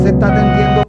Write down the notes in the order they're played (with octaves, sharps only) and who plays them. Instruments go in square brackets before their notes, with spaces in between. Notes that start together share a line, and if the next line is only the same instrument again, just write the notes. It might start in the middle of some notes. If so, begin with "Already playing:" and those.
Already playing: [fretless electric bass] C#2 B2 F#3
[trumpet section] D#5 F#5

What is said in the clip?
se está atendiendo